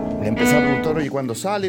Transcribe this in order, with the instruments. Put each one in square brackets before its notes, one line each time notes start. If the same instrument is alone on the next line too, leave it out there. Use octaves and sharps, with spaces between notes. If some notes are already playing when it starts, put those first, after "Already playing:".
Already playing: [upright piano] E2 D#3 A3 C#4
[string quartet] B3
[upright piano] C#3 E3 G#3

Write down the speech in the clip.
le empecé a preguntar, oye, ¿cuándo sale?